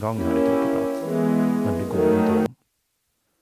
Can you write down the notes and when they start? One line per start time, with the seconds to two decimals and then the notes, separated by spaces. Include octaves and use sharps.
0.16 A#3 C#4 E4 G4
1.03 E3 G#3 B3
1.90 D#3 F#3 A3